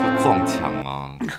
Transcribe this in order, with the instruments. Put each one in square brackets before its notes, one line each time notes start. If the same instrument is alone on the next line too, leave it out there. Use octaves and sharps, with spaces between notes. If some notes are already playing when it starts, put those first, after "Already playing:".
Already playing: [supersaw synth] A2 F3 A3 C#4 A4 [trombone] C4
[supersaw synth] A3 C4 D#4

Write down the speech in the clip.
就撞墙啊！